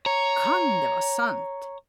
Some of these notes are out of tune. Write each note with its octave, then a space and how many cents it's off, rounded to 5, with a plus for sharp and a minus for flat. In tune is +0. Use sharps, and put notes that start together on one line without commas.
C#5 +0 A#5 +0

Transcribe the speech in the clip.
Kan det vara sant?